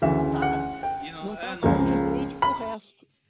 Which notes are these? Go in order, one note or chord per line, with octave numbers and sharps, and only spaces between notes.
D2 C#3 E3 E5
F#5
G5
C#2 C#3 F3 A#3
B5